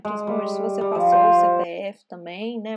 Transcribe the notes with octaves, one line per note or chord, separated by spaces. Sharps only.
G#3
G3
G3
F3
C5